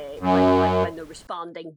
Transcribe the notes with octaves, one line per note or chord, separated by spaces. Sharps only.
F#2